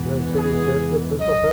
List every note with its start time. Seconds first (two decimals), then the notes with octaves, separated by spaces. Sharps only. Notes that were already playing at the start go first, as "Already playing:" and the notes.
Already playing: G#2 E3 B3
0.35 G#4
1.20 G#2 F#3 C#4 D#5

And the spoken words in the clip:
né? O Xerichev depois só foi